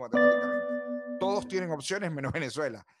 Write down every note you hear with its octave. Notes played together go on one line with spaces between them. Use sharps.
B3 D5 A6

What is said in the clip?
matemáticamente. Todos tienen opciones menos Venezuela.